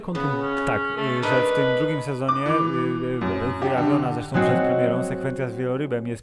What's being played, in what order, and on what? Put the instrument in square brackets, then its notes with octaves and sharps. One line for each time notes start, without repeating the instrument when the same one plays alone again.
[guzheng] C#3 [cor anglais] B3
[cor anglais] C#4
A3
[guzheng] D4 D#4 A#4 [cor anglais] B4
[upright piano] D6
E3
F#2
G4
D3
[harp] F#3 G#3 C4 F#4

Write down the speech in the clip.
kontynuuj. Tak, że w tym drugim sezonie wyjawiona zresztą przed premierą sekwencja z wielorybem jest